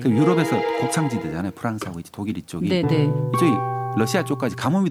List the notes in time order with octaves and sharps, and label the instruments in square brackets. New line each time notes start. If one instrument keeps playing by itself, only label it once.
[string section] E4 G#4 A#4 B4 F5
[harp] B2 [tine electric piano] D3
[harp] G4 G5 [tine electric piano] C#6